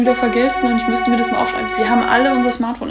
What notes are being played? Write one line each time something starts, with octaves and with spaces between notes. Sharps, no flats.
F#4 F#5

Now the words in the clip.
wieder vergessen und ich müsste mir das mal aufschreiben. Wir haben alle unser Smartphone